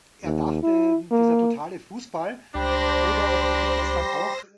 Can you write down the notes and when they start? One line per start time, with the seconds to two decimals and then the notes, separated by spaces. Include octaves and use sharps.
0.24 D#2
0.63 E4
1.11 A#3
2.55 C#2 G3 D4 G4 C5 C6 A#6